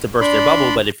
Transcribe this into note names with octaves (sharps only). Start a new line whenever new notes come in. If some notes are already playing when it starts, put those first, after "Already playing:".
D4 D5 B5 C6